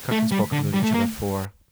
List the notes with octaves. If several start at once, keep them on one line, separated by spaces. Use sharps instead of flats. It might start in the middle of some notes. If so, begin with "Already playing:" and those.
A3
G3
D3
G3
A3
A#3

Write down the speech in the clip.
Kirk and Spock have known each other for